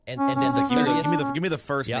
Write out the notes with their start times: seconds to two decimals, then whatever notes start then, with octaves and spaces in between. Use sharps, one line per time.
0.19 C#4
0.35 C#4
0.53 C#4
0.70 B3
0.87 D4
1.04 D4
1.20 C#4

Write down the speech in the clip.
And- and then gonna the say, give me the give me the give me the first Yep.